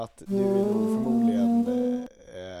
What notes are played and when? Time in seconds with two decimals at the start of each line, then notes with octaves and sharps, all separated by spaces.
0.28 G3
0.63 G#3
0.72 A3
1.04 A#3
1.34 A#3
1.64 B3